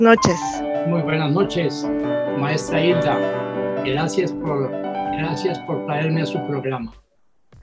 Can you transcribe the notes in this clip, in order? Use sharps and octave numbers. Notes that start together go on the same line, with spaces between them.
C6
B5
D3 A5
G5
A3 D4 F#5
D5
D3 E5
A3 D4
D3
A3 D4
D3
A3 D4
B2 D5
G3 B3 D4
B2
G3 B3 D4
B2 D5
D5
G3 B3 D4 D5
E5
B2
G3 B3 D4
D3 E5
G3 B3
D3
G3 B3
D3 D5
E5
G3 B3 F#5
G5
D3 G5
G3 B3 A5
B2 F#5
G3 B3 D4
B2
G3 B3 D4
B2 F#5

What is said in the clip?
noches. Muy buenas noches, maestra Hilda. Gracias por, gracias por traerme a su programa.